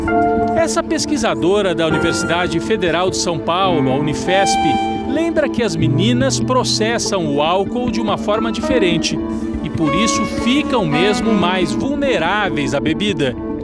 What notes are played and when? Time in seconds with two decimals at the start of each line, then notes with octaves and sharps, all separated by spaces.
0.08 F5
1.90 F#2 F3 G4 A#4 F6
3.63 C3
4.27 G5
5.82 B2
8.34 E6
8.63 D#4
9.84 C#5
10.35 C#4
10.92 B3
11.26 G#3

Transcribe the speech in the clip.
Essa pesquisadora da Universidade Federal de São Paulo, a Unifesp, lembra que as meninas processam o álcool de uma forma diferente e por isso ficam mesmo mais vulneráveis à bebida.